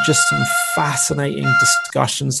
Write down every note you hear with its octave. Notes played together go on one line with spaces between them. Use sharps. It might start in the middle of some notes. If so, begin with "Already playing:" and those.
Already playing: F5
F5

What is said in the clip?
just some fascinating discussions